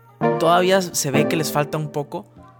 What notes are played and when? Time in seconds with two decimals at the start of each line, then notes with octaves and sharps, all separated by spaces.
0.21 D#3 A#3 F4 A#4 D5
1.14 A#2 A3 C4 G4 D5